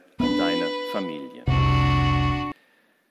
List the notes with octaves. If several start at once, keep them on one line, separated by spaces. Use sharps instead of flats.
B3 D4 B4
F1 C2 C3 D4 F#4